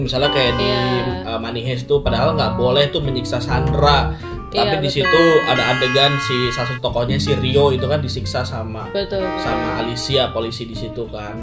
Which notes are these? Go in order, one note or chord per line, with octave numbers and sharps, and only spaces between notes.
D4 G4 B4 C5 B5
C2 A2 F#3
G2 D#4
C#2 G2 D#3
C#6 G#6 B6 F#7
F6 C7 F7 G7
D#7
F#2 D#3 G#3 D4
D#4 G4